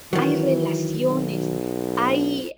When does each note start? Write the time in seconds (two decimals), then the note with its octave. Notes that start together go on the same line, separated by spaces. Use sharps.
0.13 D#3 E3 F#3
1.09 B1